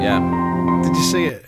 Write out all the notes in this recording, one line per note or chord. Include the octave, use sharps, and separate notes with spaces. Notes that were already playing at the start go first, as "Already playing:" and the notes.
Already playing: F2 C3 F3 G5
C6
A#5
F2 C3 F3 A#5
C6